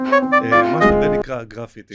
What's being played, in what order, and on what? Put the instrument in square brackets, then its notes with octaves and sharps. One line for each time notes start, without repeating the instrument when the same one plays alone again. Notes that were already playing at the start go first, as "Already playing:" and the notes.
Already playing: [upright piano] C4
[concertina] C#5
[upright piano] C4
[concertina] D5
[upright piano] F4 [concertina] D5
[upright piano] G#3 [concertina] D#5